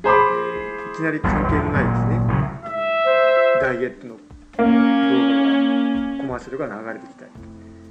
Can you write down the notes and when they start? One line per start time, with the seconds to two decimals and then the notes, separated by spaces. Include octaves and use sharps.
0.04 G#4 C5 B5 D6
1.23 E1 B1 G3
1.49 E2 G#2 F3
1.74 G#1 A#2 F#3 G#3
2.28 C2 C#3 F#3
2.65 E5
3.06 C5
4.59 A#3 C#4